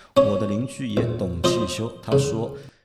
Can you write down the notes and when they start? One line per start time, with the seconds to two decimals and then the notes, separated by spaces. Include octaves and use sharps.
0.17 C#4 C#5
0.97 A#1
1.44 F3 C5 D#5
2.12 C#3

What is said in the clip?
我的邻居也懂汽修，他说，